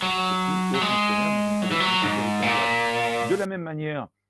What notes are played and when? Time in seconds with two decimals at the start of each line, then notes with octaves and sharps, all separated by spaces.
0.02 F#3
0.75 F#3
0.82 G#3
1.62 F#3
1.71 E3
1.80 F#3
2.02 G#2
2.42 A#2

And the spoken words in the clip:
je fus haut fonctionnaire dans une collectivité territoriale. De la même manière,